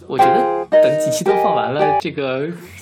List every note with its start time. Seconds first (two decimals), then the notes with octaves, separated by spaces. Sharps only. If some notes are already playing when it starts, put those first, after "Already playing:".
0.19 F4 G#4 C5 G5
0.72 D#4 A#4 D#5
1.26 G4 A#4 D#5 G#5
1.79 G4 D5 G#5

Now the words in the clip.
我觉得等几期都放完了，这个